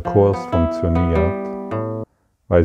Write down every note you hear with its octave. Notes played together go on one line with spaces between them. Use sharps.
F3
B3
E4
B3
G3
A2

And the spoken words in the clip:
Kurs funktioniert, weil